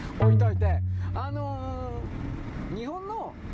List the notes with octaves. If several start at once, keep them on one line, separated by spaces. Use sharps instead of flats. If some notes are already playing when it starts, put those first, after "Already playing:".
A2
G#2
F#2
E2
F#2
A2
G#2
F#2
E2
F#2